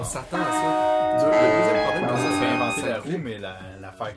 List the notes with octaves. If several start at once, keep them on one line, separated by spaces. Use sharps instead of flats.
D#4 F#4
A2
G#5
B2
G2 D#6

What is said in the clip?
on s'attend à ça. De- le deuxième problème que ça, C'est réinventer ça la roue, mais la, la faire